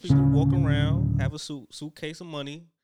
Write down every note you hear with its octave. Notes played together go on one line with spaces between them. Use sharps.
D1 C#3 C#4